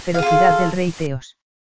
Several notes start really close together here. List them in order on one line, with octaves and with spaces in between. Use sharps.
F5 G#4 F4 A4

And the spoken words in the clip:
ferocidad del rey Teos.